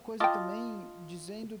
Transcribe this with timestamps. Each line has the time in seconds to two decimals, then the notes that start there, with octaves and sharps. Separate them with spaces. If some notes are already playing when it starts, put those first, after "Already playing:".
0.20 F4 D#5 G5 A5 D6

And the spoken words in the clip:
coisa também dizendo